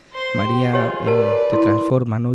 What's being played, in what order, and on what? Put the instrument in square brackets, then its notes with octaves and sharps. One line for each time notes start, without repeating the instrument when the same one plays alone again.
[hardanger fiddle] C5 C6
G4
[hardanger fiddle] F4 G#4 [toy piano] G4 C#5 D#5
[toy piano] G4 A#4 A5 [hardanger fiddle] B4 D5
[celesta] E4 C6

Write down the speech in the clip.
María eh, te transforma, ¿no?